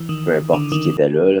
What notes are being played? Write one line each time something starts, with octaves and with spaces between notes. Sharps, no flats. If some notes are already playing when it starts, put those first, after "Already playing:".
Already playing: E3
D#3
D3
D#3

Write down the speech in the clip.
peu importe qui était là.